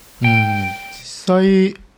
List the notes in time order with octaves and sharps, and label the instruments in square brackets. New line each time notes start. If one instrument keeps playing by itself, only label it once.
[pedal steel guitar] G5